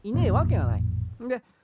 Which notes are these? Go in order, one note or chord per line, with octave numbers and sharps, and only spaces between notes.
A1 F2 A#2 D#3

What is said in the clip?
いねえわけがない。で、